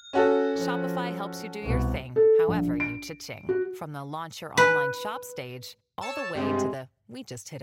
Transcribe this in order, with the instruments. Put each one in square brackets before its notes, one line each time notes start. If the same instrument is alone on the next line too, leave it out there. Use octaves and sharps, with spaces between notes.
[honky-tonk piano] C#4 F#4 A4
[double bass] F3
C2 B2
[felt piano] A4
A#1
D7
F#4
[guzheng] B4
[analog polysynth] C#5 A5 E6
[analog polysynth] G2 G3 [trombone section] C3 G#3 C4